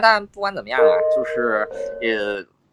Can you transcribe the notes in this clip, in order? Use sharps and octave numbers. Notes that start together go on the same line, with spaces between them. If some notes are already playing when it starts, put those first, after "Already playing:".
A4 A#4 D#5 C6
C5 C#5